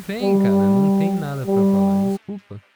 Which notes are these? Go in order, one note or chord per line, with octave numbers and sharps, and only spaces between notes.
G3
G3